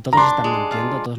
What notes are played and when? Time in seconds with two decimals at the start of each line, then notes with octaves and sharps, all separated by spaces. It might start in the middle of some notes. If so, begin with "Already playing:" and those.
0.13 A#5
0.17 D4 C6
0.44 G#3
0.71 F4